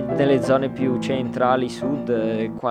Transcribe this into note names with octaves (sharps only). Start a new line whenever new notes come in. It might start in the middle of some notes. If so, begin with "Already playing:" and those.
Already playing: D2 D5
C3 E3 E5
D5
A#1 C5
A2 E3
A#1
A#2
A#1 D5
A2 E3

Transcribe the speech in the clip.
nelle zone più centrali, sud, eh, qua